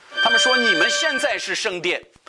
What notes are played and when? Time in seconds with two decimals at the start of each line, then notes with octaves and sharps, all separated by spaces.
0.14 D5 G6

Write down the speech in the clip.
他们说：“你们现在是圣殿、